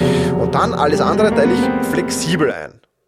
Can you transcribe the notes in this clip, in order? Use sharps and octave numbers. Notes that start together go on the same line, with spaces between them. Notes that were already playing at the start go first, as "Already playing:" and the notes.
Already playing: F1 E2 C#3 F#3
G3
G#3
A3
A#3
B3
B3
C4